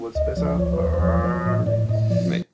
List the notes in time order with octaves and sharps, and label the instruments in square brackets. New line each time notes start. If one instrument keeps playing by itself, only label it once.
[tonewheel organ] D2 D#5
F3 D5
D2 C#5
B4
E2 C5
C5
F3 C#5
F3 C#5
A2 D#5
A2 D5
A2 D#5
F3 D5